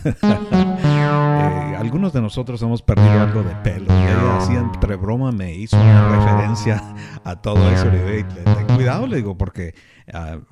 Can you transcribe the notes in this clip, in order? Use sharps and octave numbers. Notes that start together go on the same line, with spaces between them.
G#3
F#3
D3
G#2
F#2
G#2
A2
G#2
F#2
G#2
B2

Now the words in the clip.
eh, algunos de nosotros hemos perdido algo de pelo y ella así entre broma me hizo una referencia a todo eso. Le digo, "Ey, le- ten cuidado, le digo, porque